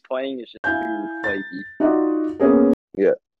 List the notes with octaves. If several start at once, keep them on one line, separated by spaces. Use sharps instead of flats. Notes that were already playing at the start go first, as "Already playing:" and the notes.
E4 F5 G#5 G6
A6
D#4 F4 F#4 D5 D#5 F#5
A#3 B3 C#4 G#4 A#4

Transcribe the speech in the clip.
playing is just too flaky. Yeah,